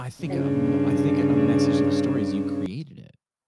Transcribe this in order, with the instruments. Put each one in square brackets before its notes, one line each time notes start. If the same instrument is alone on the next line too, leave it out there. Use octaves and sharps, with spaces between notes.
[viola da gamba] G2 C#3